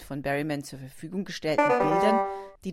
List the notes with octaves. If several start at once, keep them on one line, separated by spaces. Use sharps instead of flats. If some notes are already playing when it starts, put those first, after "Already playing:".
D4
B3
G3
G3